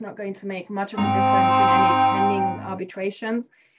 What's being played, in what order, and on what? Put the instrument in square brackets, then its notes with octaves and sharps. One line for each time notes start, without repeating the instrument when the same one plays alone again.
[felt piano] G#2 [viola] C4 [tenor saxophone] D#4 [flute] G5